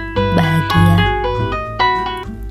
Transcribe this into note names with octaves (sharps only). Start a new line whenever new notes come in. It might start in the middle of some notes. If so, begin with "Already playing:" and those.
Already playing: E4
B4
E4
G#4 C#6
G#4
B4
D#5
F#4 B5
F#4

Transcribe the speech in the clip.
bahagia.